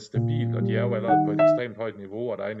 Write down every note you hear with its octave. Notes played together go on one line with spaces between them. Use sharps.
A#2
G3
D#3 F#5
E5